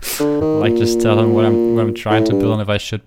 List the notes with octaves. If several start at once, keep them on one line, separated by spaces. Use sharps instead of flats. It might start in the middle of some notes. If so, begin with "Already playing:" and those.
D3
D#3
A#2
A2
G2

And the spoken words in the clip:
like just tell him what I'm what I'm trying to build and if I should